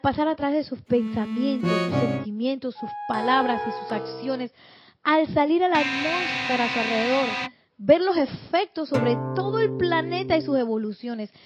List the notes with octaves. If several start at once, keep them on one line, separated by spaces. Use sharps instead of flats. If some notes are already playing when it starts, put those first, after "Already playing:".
A3
F3 F#4 C#5 D#5
C2 G#2 C#4 C#5 D5
G#5
B2 A4 B4
C2
B3 C4
C3 D4 A4